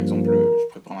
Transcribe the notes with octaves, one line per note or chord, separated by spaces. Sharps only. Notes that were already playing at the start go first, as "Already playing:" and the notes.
Already playing: G2 F3 A#3
A#4